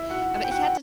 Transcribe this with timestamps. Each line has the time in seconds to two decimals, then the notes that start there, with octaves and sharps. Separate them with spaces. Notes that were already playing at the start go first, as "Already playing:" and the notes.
Already playing: E4 E5
0.10 F#4 F#5
0.37 F#5
0.44 G5
0.51 F#4 F#5